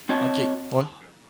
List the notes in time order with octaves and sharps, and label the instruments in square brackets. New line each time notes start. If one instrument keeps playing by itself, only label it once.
[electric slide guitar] C4 F#4 C#5 D#5 A5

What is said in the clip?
OK. Ouais.